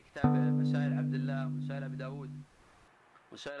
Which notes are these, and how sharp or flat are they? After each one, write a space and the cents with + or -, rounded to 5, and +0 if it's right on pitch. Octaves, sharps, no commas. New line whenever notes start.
D3 +10 B3 +0